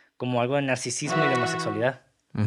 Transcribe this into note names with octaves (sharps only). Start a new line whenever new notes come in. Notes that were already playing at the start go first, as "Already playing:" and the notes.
E3 F#4 E5